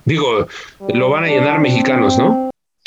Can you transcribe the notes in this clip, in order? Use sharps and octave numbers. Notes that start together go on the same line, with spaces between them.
G3
D4
C4